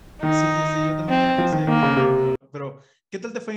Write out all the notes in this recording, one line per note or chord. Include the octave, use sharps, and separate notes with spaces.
D#3 D#4
C4
F3
D#3
D#3 A#3
C#3
C3